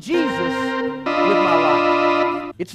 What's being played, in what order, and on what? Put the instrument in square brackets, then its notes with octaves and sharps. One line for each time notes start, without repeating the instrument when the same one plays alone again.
[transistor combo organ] C4 A#4
D4 F4 D#5 B5 E6